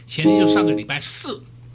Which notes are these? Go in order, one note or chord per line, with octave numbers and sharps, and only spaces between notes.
G#2